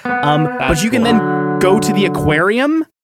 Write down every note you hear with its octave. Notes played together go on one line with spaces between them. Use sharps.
B3
D3 F#3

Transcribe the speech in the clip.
Um, but you can then go to the aquarium